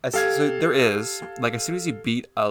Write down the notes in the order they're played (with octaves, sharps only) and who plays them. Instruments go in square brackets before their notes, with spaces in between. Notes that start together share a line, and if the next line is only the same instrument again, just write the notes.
[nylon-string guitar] G4 [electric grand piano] A4 F5 G#6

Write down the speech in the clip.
as, so there is like as soon as you beat a